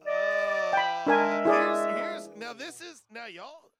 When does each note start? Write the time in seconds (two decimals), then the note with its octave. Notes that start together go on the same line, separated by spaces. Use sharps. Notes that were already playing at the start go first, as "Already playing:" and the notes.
0.06 D5 D#5
0.73 G5 B5
1.07 G#3 D4 A#4 E5 G#5
1.45 E4 G#4 D5